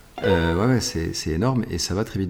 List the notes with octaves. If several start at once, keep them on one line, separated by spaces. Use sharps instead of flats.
F5
B4
A#5
B4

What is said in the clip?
Euh, ouais, ouais c'est énorme et ça va très vite.